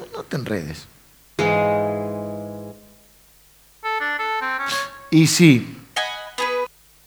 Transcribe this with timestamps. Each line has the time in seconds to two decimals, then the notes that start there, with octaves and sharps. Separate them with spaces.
1.39 G#2 E3 G#3 F5
3.84 A4
4.00 D4
4.19 A4
4.42 C4
4.59 C#4
4.71 C#5
5.96 D#5 F#5 G#5 B5
6.38 B3 G#4 B4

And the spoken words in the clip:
No te enredes. Y si